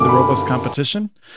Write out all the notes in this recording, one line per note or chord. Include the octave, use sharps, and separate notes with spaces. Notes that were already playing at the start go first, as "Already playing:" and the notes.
Already playing: G2 D3 A3 D6
B5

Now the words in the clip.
the robust competition.